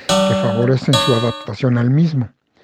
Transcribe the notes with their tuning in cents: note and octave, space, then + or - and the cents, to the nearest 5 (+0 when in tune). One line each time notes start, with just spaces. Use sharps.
G3 -35 D4 +35 F#5 +0
D4 +40 C#5 +0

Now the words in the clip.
que favorecen su adaptación al mismo.